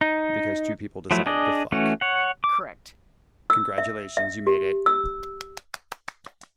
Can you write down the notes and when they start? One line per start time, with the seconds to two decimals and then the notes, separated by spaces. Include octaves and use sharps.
0.01 D#4
1.11 F3 F#3 A3 E4
1.26 D4 G#4 D5 D#5
1.72 E3 A3 C#4 F#4
2.01 C#5 F#5
2.44 D6
3.50 E6
3.78 E5
4.17 E5
4.47 G4
4.86 E6